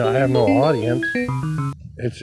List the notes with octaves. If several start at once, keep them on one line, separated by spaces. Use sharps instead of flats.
G4
C#4
A4
C#4
A#4
E4
G#6
B3
C3
D#3
C#3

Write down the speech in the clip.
I have no audience. It's